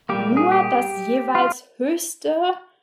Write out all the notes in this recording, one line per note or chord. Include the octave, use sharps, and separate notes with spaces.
A#2 G3 A#3 G4
G#4
G4
F4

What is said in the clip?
nur das jeweils höchste